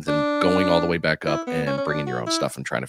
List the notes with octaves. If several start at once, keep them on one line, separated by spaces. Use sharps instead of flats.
D4
E4
B3
C#4
C#4
D4
F#4
E4